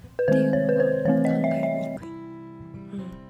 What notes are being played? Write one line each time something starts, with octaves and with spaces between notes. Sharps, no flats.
B4
D#3 G#3 C4 C5
C#5
B4
C5
E3 A3 C4 C#5
D#5
E5
E5